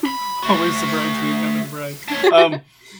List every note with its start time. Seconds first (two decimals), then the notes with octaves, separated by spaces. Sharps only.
0.06 B5
0.43 A3 F#4
2.08 D4 C#5